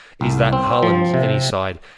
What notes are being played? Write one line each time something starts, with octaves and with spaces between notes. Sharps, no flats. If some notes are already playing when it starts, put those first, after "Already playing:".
C2
C4
F3
C3